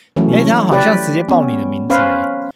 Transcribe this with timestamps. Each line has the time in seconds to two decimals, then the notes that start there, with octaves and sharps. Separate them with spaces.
0.16 E3 F#3 A3 C#4
0.72 G4 B4 D5
1.29 B3 C#4
1.90 C#4 B4 C5 F5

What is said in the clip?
诶，他好像直接报你的名字诶。